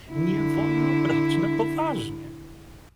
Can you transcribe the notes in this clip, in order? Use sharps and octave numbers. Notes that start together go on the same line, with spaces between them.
D3 E4